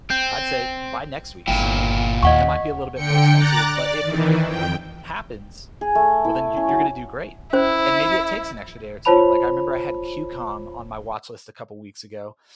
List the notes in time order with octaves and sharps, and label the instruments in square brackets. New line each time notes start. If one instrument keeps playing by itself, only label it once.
[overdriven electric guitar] C4 [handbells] G6
[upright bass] G1 [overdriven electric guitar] A#2 E4 [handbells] G5
[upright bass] D#2 [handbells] D#5 F#5 C#6
[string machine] D3 G5 C#7
A#5 D6 F#6 A6
D5
D#3 E3
F2 G5
[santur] G#4
A3
E4
C#4
F#3
[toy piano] C#4 C5 [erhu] E4
[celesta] F4 C5 C#5 A5 B5 F7